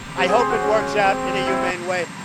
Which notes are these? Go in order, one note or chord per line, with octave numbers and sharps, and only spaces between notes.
C4 G4
G#4
C5
F#4
C#4
C4
E4